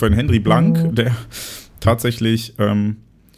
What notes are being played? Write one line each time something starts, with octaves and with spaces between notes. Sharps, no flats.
E2
F#2
E3
G2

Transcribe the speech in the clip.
wenn Henry Blank, der tatsächlich ähm,